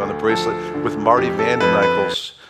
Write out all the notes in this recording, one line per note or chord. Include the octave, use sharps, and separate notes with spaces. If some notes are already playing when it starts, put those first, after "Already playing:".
Already playing: D2 A3
F3 A4
D3
F2 G4
A4
F2 B4
B4